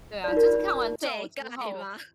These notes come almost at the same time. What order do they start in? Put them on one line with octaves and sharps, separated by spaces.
D5 F4 D#4 A#4